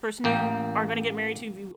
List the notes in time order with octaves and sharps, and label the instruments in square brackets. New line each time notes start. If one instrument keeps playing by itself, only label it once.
[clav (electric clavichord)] A1 A#3 G5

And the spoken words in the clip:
person you are going to get married to you